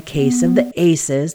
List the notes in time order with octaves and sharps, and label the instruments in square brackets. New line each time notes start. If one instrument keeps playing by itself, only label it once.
[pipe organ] B3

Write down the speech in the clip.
case of the ACEs,